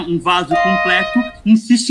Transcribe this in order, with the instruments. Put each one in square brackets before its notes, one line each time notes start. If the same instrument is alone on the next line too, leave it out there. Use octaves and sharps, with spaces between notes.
[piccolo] D#5 [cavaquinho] F5 C6